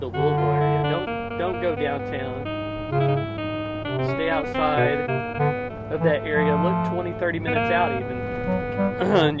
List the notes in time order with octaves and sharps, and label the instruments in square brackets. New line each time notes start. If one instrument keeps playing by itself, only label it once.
[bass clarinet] D3 [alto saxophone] F#4
[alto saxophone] F4
E4
D4
A#3
A#3
A3
A#3
B3
B3
D#4
[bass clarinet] C#3 [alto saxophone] F4
[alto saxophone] E4
D#4
E4
D#4
[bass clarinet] C3 [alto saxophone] D4
[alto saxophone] C4
C#4
C#4
B3
C4
[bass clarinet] B2 [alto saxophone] B3
[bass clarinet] C3 [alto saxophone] A#3
[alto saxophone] A#3
[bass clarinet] D3 [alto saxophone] B3
[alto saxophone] A3
[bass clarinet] E3
F3
[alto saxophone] B3
A#3
B3
[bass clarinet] F#3
G3
D3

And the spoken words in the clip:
the Louisville area. Don't don't go downtown. Stay outside of that area. Look 20, 30 minutes out even. and